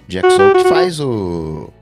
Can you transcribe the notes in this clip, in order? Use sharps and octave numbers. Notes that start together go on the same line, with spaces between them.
F#4
G4
F#4
F#4
F#4